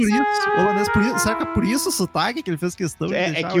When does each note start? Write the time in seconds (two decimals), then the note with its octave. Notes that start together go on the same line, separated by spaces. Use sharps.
0.11 G#4
0.40 G4
0.49 G#4
0.87 A#4
1.12 F4
1.25 E4